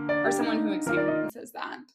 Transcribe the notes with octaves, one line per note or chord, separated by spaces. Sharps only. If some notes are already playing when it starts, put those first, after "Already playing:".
Already playing: D3 A#3
D5
G4
D#4
D#3 A#3 F4 A#4
D5
D#5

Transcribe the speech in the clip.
are someone who experiences that.